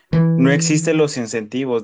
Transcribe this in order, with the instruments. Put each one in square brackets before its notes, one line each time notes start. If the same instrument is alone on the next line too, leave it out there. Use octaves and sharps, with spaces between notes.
[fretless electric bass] E3